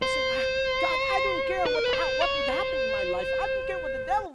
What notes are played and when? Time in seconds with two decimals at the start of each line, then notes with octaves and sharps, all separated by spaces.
0.02 C5
1.66 B4
1.75 A#4
1.84 B4
1.93 C5
2.21 C#5
2.49 C5